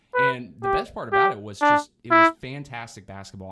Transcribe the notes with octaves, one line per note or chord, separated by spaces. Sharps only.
B4
G4
G4
D4
E4